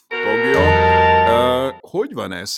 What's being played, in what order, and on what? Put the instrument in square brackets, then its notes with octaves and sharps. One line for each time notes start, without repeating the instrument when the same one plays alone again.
[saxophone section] B2 A#4
[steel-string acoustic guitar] F2 G3 [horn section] D#5 A5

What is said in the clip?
tagja. Uh, hogy van ez?